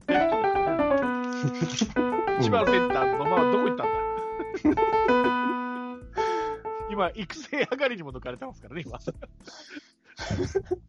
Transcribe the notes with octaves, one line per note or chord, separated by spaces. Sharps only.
D4 D5
F#5
E4 E5
A4 A5
G4 G5
G4 G5
E4 E5
D4 D5
C#4 C#5
B3 B4
B3 B4
A4
G4
A4
C#5
B3 B4
G4
G4
A4
A4
B3 B4
A4
A4
A4
B3 B4
B3 B4
A4
A4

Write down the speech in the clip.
レフトですからね、野間は。一番センター、野間はどこ行ったんだ？今、育成上がりにも抜かれてますからね、今。